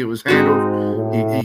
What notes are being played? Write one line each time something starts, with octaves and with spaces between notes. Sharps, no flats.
G#2 G#3 C4 D#4 F#4
A2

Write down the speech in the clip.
it was handled. He, he